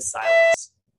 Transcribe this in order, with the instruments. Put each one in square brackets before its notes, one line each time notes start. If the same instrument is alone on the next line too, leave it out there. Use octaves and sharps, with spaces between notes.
[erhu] E5